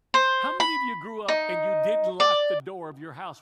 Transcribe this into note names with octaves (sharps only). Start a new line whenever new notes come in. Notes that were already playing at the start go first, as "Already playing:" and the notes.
C5
B5
D#4
D5